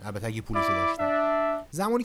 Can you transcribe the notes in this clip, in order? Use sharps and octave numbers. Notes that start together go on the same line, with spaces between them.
E4 D5 B5 D6
D4 E5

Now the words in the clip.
البته اگه پولشو داشتن. زمانی